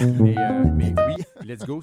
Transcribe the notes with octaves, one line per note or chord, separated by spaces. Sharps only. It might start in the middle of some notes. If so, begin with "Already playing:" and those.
B2
A2
F#5
C4
D#2
F2
D#5